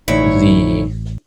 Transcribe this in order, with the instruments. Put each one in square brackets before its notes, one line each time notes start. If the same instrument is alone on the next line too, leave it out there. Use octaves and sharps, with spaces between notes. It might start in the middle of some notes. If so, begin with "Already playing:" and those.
[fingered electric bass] A1 [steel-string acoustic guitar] D2 E4 C#5 [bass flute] D#4